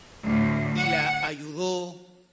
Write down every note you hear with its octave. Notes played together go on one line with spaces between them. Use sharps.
D2 A2
F#5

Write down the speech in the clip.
y la ayudó